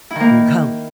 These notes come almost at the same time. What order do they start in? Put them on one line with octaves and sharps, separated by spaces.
E4 D#3 A#3